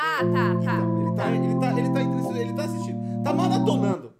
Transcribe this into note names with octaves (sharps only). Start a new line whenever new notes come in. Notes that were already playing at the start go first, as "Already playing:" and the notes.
A#2 F3 A3 F4
E4
C3 F3 A3 C4 F4
E4
A#2 G3 A#3
B2 F#3 A3 C4 D#4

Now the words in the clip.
Ah, tá, tá, Então, ele tá, tá. ele tá, ele tá entre ele tá assistindo. Tá maratonando.